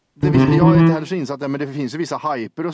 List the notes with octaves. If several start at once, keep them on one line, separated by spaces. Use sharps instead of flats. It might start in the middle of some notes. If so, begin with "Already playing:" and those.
D3
C3
D3
E3
E3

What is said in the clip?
det, jag är inte heller så insatt där, men det finns ju vissa hyper och